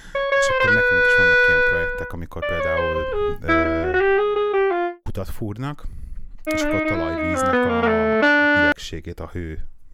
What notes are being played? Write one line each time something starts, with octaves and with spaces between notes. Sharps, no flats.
C#5
C#5
C5
C5
B4
D5
C#5
C5
C5
G#4
E4
E4
F#4
F#4
G4
G#4
G#4
G4
F4
D#4
D4
D#4
D#4
E4
D#4
C4
B3
A#3
A#3
A3
D4